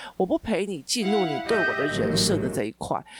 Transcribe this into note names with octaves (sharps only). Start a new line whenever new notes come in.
E4 F5 F#5
G4 D#5 E5 G6
A1 D#2 A2 F#3